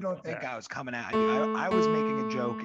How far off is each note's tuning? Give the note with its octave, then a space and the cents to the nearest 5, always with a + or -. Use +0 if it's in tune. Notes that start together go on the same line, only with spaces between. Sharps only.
A3 -10
A3 -10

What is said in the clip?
don't think I was coming at you. I, I was making a joke